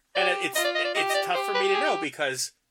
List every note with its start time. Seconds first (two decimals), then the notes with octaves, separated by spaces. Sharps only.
0.15 G4 D5
0.55 F4 D#5
0.65 D5
0.75 D#5
0.85 D5
0.95 G4 D#5
1.10 D#5
1.14 D5
1.34 G4 C5
1.54 B4
1.74 G#4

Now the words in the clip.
and it's it's tough for me to know because